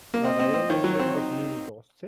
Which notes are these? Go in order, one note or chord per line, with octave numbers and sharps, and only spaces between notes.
A#3
C4 D#5
C4
C4
D#3 C#5
F#3
C4
D#4